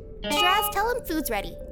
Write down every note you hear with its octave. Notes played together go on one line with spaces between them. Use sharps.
G#3
D4
G#4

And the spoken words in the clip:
Shiraz, tell him food's ready.